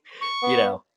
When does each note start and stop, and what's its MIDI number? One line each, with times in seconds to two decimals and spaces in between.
0.21 0.65 85
0.42 0.70 59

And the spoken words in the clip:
you know,